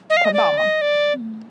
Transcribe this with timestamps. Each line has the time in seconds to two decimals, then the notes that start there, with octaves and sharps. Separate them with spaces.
0.10 D#5
0.17 F5
0.25 D#5
0.34 D5
0.58 D#5
0.81 D5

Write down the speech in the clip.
捆绑嘛。嗯。